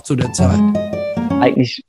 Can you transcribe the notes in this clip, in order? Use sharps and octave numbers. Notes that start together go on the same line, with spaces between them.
A5
F#2
G#3
D#5
D5
A#3
C#4